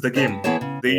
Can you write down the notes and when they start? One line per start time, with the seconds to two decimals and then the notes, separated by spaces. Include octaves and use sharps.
0.16 G#4 C5 C#5 G#5 A5
0.28 G2
0.44 E3 B3 E4 G#4 C#5 A5
0.61 C#3